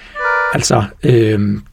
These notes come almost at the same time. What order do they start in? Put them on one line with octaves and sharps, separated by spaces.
D5 B4 A#4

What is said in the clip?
altså øh,